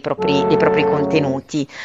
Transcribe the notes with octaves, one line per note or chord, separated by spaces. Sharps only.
F#2 C#3 F#3 A3 A4